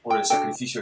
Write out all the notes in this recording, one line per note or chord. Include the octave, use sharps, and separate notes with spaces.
G5
D4 F#4 A4 G5